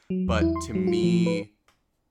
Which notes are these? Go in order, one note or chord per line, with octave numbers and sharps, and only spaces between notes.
F#3
E2
E4
C6
F#3
F4
F3
B4